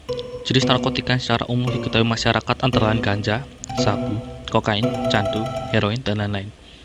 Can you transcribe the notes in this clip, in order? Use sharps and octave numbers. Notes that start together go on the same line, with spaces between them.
B4
B2
A#2 C#5
B2 D#5
G5
B2 E5
B2 E5
G5
E5
G5
E5
G5
E5
G5